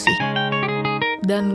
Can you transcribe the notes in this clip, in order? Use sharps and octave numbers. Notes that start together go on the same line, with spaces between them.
A#5
C#3 G#3 C#4 G#5
G5
C#5
G4
G#4
G#4
A#4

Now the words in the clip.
sih. Dan